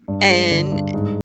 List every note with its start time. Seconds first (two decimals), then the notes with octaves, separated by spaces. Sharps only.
0.08 G2
0.29 G#3
0.51 D3
0.72 G2
0.94 G#2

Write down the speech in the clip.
and